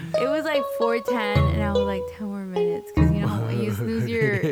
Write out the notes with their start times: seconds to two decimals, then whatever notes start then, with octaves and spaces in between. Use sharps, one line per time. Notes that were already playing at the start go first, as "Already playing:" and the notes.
Already playing: F#2 E3
0.14 D#5
0.55 C#5
0.82 C#5
1.08 B4
1.35 E2 C#3 E3 C#5
1.75 B4
2.56 G#4
2.97 D#2 C#3 E3 D#4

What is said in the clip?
It was like four ten, and I was like ten more minutes because you know when you snooze your